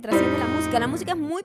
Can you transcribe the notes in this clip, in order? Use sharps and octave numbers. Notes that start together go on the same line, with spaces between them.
F2 A2 G3 C4 D#4 E4 D5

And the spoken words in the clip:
trasciende la música. La Mm. música es muy